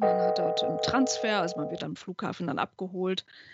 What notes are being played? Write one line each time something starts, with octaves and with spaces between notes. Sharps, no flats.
A4 B4 D#5 F#5 G5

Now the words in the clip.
Man hat dort einen Transfer, also man wird am Flughafen dann abgeholt.